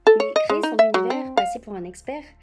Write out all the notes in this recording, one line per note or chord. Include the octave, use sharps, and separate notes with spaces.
A4
C#5
D#5
G#3
D#4
E5
F#3
C4
F5